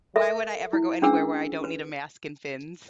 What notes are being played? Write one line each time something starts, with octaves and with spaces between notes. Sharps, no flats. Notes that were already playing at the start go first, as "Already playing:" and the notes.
A4 A#4 E5
E4
C#4 D4 G#4 B4 F#5 E6
B4